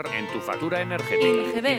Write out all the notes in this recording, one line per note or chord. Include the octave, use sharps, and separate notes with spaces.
A3 A#4
F3
A#2
A#2
A3 A4
F3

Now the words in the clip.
en tu factura energética. Ingebel.